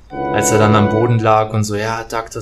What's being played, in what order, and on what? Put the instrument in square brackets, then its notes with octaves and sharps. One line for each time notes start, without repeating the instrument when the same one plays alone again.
[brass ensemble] C#2 D3 E4 B4 F#5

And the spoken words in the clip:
als er dann am Boden lag und so, ja, Dr.